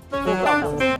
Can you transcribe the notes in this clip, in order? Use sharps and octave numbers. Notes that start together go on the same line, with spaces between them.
C#4
F#3
D4
D3
C4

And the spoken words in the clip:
voltamos, voltamos amanhã.